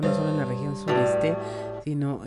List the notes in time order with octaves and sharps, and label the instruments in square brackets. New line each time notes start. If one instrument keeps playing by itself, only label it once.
[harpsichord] G2 [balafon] G4 C5 C#5
[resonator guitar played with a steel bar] A2 G3 [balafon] F#4 B4 A5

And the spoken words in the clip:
no solo en la región sureste, sino